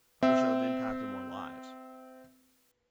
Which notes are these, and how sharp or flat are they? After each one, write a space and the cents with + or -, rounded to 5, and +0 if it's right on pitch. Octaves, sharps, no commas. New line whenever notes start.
C4 -20 E5 +0